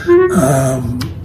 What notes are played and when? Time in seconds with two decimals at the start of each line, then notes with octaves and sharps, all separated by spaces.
0.08 F4
0.18 F#4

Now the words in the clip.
um,